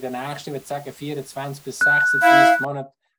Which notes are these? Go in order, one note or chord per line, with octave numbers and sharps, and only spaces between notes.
F#6
E4 F5